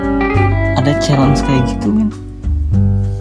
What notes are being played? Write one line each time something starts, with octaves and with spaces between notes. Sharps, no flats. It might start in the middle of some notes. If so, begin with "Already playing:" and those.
Already playing: G3 C#4
G4
G#4
G4
E4
E4
E3 A#3 C#4 G4
B4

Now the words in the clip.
ada challenge kayak gitu kan